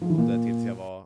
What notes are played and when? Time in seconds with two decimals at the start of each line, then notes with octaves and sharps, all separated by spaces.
0.02 F3
0.10 E3
0.18 A#2